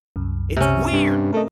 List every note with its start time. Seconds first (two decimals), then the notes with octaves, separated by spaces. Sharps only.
0.16 C2 F#2
0.56 C3 C#4
0.91 G2
1.33 A3 A#4 D#5